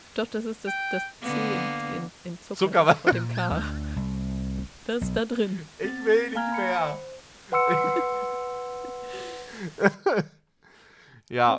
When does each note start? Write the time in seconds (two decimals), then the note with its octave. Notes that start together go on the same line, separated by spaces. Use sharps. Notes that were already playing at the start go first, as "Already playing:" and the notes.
0.67 G5
1.21 D3 A#3 B3
3.12 A#2
3.51 D2
3.96 C2
5.01 B1
5.84 C4 A6
6.35 A#3 F5 G#5 A#5 F6 G#6
6.52 B5 C#7
6.78 C5
7.52 B4 F#5 C6 E6 C#7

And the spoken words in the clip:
Doch, das ist das, das C in, in, in Zucker Zuckerwatte vor dem K. Das ist da drin. Ich will nicht mehr. ja.